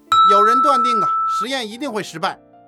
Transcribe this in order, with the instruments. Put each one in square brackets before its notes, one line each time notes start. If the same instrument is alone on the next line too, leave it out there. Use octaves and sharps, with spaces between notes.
[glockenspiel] E6